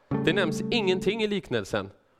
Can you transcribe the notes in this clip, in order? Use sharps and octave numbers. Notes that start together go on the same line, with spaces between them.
C#3 G3 A3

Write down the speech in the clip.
Det nämns ingenting i liknelsen